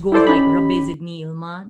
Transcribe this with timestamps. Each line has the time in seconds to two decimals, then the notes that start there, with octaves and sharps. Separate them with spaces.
0.12 E4 G4 A4 C5 D5
0.27 C#4 D#4 G4 B5